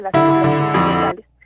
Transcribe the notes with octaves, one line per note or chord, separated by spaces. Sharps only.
D3 E4
D3
F2